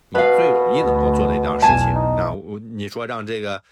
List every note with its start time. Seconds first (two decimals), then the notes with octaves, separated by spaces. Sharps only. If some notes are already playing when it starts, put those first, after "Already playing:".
0.15 B2 B4 F5
0.82 D2
1.62 B1 E2 G#5 A5
1.95 D#4